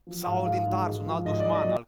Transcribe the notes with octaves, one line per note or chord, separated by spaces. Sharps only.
F3
G#2 F5
G#2 F5
G#2
G#2
F3
G#2 D#5
D5
F#3
D#5